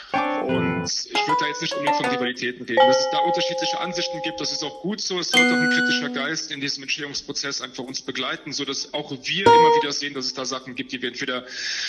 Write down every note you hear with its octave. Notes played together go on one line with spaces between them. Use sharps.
C4 D4 C#5 G5 G#5 D6
F#2 A#2 E3 F3 C4 A4 B4
G#4
B4
C#5
D4
B3
C5 G#5
B3 F#6 C7 G7
A#4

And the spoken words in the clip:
und ich würde da jetzt nicht unbedingt von Rivalitäten reden. Dass es da unterschiedliche Ansichten gibt, das ist auch gut so. Es sollte auch ein kritischer Geist in diesem Entstehungsprozess einfach uns begleiten, so dass auch wir immer wieder sehen, dass es da Sachen gibt, die wir entweder